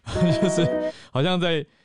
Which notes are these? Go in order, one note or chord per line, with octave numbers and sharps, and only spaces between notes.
F#3 D#5
E4
F#3
B3
D#4